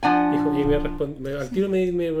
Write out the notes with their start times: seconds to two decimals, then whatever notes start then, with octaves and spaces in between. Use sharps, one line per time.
0.03 F3 D4 F#5 G#5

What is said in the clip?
Y me respon- me- al tiro me,